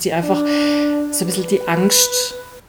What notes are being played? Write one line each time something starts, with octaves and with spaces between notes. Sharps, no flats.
D4
B4